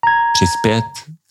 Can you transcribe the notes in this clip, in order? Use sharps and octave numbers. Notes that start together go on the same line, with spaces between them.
A#5 G#6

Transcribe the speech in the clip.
přispět